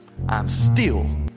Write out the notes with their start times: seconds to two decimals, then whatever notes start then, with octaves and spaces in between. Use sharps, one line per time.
0.16 F1
0.57 A#2
0.86 D2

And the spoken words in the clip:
I'm still